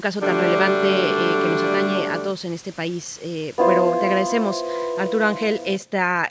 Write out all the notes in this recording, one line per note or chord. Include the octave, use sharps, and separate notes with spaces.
D3 F#3 G3 A3 D4
B3 E4 F4 C5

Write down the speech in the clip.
caso tan relevante eh, que nos atañe a todos en este país. Eh, pero te agradecemos, Arturo Ángel, esta,